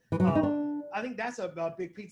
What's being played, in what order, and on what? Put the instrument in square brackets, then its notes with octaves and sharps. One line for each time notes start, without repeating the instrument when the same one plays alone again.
[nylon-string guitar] E3
F#3
C#3
D#4
D4